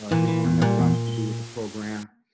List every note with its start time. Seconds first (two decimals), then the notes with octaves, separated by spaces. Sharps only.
0.11 A#2 E3
0.28 E3
0.44 E2
0.62 A#2 G3
0.79 E2